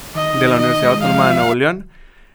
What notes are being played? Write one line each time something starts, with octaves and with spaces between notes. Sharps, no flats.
D#3 D#5
D#4
D#3 D#5
G#3
F3 F5
F4